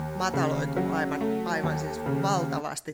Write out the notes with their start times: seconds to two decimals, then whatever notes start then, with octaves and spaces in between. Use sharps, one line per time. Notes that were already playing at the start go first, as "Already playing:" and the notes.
Already playing: D#2
0.34 C#3
0.76 F#3
1.21 A3
1.63 D#2
2.06 C#3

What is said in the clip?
mataloituu aivan, aivan siis valtavasti